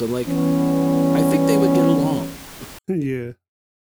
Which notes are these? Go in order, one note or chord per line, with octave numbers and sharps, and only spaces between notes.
E3 G3 B3 C#4